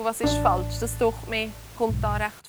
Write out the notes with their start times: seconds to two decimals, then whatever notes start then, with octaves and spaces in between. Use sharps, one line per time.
0.23 A1 D4
1.89 B1 G#2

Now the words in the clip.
und was ist falsch. Das durch mich kommt da recht